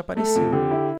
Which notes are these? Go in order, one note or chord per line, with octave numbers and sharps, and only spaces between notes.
A3 A4
F2
D3 G4
E4